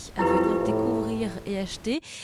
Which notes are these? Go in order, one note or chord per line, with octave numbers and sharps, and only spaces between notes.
F2 E4 G4 B4
A2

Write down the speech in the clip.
à venir découvrir et acheter.